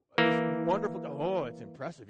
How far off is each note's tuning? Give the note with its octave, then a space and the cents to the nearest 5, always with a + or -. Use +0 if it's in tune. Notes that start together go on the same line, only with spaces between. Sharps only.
E3 +0 A#3 +0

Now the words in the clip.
this wonderful, oh, it's impressive.